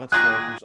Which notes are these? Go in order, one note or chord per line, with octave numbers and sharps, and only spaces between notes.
D#3 A#3 F4 G#4 F#6